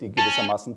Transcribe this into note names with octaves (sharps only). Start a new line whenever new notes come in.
C#4 A5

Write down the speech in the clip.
die gewissermaßen